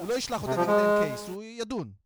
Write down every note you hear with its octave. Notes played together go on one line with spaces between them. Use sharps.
C3
F3
G#3